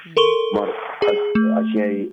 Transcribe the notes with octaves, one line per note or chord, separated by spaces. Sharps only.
A4 A#4 C6 C#6 G7
G#4
A3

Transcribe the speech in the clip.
Hmm. Maar as as jy